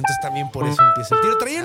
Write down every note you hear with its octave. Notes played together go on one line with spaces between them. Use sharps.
G5
D3
E5
A4